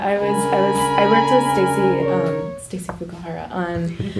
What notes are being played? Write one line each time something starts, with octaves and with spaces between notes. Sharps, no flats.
C#3 D4 A#4 G#5 B5
C#5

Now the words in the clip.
I was, I was, I worked with Stacy, um, Stacy Fukuhara on